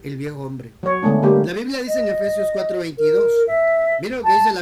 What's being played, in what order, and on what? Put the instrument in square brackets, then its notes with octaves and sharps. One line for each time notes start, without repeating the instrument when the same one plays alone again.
[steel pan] F#3 C#5
D3 G#3 A3 B3 D4
D3 G3 A#3 G4
[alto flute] D#5
A#4
E5
A5